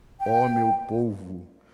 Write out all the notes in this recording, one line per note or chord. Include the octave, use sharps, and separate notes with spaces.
G5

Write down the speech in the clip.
ó meu povo,